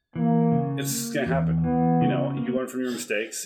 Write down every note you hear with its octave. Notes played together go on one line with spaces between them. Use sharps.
E3 A#3
C#3
A#3
E2
E3 B3
C#3
A#3